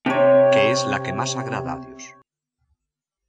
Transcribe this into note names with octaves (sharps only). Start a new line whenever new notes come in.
C3 C#5 G5